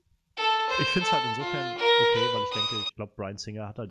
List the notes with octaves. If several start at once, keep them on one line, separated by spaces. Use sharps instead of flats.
A4
C5
A4
F4
A#4
B4
D#6